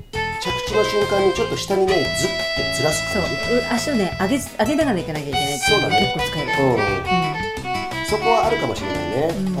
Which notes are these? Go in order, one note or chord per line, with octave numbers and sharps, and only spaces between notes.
A4
B4
C5
E5
F#5
G5
F#5
B4
A4
G4
F#4
A4
F#4
E4
F#4
E4
D4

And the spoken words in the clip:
着地の瞬間にちょっと下にねずってずらすそう感じ。う。足をね上げ上げながらいかなきゃいけないっていうのがね。結構使える、うんうん。うんそこはあるかもしれないね、うん。